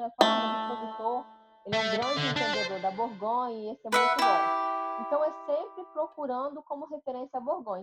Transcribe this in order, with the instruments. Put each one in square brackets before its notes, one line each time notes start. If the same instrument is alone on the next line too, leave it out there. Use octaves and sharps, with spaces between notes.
[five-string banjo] A3
[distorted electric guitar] A3
D5
D3
D4
C5
[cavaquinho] B4 E5 F#5
E4 G4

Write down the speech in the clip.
Ela falou, ah, mas o produtor ele é um grande entendedor da Borgonha e esse é muito bom. Então, é sempre procurando como referência a Borgonha.